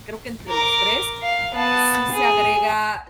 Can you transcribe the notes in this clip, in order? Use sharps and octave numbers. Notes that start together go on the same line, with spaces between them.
A#4 D6
F5
B3 A5
G#4 G#5